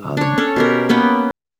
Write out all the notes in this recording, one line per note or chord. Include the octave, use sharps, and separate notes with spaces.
D4 C#5
C#4 A4 C#5
B2 G4 A#4
A#3 B3 C#4 G5